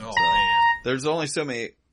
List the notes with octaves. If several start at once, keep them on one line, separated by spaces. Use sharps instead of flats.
A#5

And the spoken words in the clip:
Oh so man. there's only so many